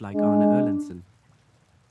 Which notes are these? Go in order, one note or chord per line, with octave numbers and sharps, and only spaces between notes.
G#3 D4